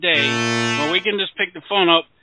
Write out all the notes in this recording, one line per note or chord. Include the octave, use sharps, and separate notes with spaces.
A#2 A3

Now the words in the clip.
day when we can just pick the phone up